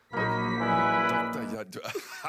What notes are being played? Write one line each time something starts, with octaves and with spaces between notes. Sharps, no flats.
A#1 F#3 A#3 D#4 B5 B6
C#2 E4 B4 D5 G#5 F#6